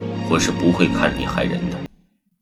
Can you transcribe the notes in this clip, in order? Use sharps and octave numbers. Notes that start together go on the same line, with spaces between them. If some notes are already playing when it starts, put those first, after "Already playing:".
Already playing: G#2 F3 A#3 C#4
A#5
F#2 C#3 F3